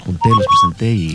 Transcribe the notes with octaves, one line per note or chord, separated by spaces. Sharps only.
A#5
C#6
C5
C#6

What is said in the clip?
junté, los presenté y,